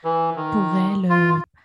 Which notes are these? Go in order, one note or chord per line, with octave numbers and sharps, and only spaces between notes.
E3
D#3
F4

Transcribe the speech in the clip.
pour elle,